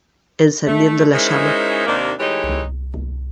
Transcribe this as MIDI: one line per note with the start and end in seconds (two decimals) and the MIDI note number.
0.66 1.06 57
1.12 1.84 56
1.12 1.84 61
1.12 1.84 63
1.12 1.84 64
1.12 1.84 70
1.12 1.84 72
1.86 2.12 39
1.86 2.12 48
1.86 2.12 58
1.86 2.12 62
1.86 2.12 63
2.19 2.61 52
2.19 2.61 56
2.19 2.61 57
2.19 2.61 63
2.19 2.61 67
2.19 2.61 73